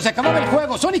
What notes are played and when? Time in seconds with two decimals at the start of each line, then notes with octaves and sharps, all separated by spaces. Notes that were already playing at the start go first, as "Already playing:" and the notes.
0.23 A#2 F3 G#3 B3